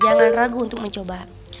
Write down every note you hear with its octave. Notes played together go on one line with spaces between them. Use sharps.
D6
D5
A#4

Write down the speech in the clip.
jangan ragu untuk mencoba.